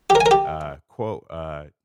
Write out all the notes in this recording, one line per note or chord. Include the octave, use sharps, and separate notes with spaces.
G4
A#4
G#5
A#4
G4